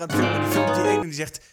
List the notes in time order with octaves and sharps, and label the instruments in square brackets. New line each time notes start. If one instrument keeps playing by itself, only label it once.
[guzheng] G#2 F#5 [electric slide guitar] C#3 B3
[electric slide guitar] F4 A4 D5 [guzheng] C5
[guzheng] D#4 F4 G#4 [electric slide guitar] C#5
[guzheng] B3
[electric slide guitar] G#4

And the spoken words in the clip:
aan het filmen. En die filmt die ene en die zegt...